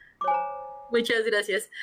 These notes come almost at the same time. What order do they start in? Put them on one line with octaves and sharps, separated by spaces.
D6 C#5 G#5 C5 A#5